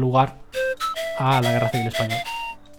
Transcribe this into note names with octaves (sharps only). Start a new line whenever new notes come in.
C5
E6
E5
F#5
E5
F#5
E5
F5
A#5